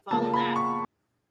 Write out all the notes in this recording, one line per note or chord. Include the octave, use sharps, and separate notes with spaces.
C#3 F3 A#3 A5
B5
C#6